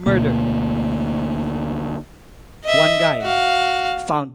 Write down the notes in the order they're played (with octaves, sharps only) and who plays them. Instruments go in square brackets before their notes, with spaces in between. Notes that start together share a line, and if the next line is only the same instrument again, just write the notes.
[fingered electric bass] D2 B2 A3 A#3
[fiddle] D#5 E5
F#4 F5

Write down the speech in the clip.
murder. One guy found